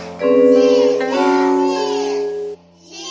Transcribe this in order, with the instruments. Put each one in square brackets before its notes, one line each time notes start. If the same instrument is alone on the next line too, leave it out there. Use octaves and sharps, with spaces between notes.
[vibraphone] C4 C#4 G#4 B4 D5
C#4 F#4 C#5 F#5 A5 B5
G#4